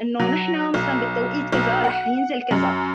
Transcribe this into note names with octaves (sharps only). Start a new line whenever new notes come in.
F#3
B1
B1
F#5
F#2